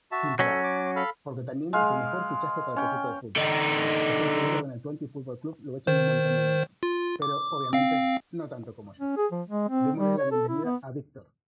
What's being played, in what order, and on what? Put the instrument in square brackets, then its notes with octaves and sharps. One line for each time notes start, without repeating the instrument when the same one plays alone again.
[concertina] F#4 E5 A5
[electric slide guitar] F#3 C#4 [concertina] A4
[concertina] D6
A4 F5 B5
[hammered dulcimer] G#3 F5
C#4 G5
[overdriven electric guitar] D3 D#4
[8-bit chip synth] D#3 C5
F4
D6
C4 F5
[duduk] C#4
G#4
F3
G#3
C4
G3
C#5
A4
E4
B3